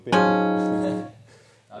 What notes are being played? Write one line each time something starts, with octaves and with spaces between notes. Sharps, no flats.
F3 F#3 C#4 D#4 G#4